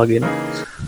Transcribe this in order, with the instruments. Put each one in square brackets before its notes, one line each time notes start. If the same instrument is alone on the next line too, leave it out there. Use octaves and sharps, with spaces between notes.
[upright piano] C#3 [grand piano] E3 A#3 D#4 G#4